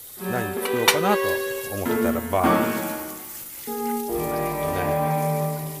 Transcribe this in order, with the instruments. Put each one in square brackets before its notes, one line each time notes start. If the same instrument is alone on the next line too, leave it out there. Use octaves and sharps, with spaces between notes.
[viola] F#3 G3
G4 B4
C#5
[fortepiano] A#2 A3
D#2 A2 D#3 F#3 C#6 D6
[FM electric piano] A#3 [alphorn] G#4
[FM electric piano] A1 F4 A#4 [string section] D#2 D3 [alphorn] G3
[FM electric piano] D#3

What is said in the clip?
何作ろうかなと思ってたらば、っとね、